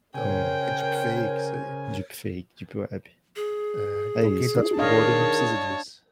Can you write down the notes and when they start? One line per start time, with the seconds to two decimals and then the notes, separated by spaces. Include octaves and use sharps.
0.14 C#3 A#4 C5 C#5 G5 G#5
3.36 G#4
4.78 D#3 D4 C#5 D#5 F5 A5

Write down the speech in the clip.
Então, É, é deepfake isso aí. deepfake, deep web. É, É então quem isso. torce pro Golden não precisa disso.